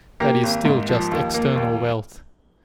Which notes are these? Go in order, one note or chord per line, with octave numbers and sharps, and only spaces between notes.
A#3 G4 A#4
G#1
G#2
F3
D#2
A#3
D#2